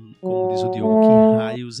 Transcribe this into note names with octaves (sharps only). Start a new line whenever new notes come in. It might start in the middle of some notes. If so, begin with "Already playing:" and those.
F#3
A3